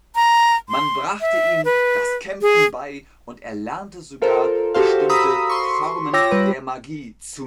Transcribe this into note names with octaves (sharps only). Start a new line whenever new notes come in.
A#5
C6
E5
B4
G#4
F4 A4 A#4 C5
F#4 G4 A4 C5 F5
A#5 B5 D#6 E6 B6
C6 C#6
F4 C#5 G5 D6 E6 A#6
G3 B4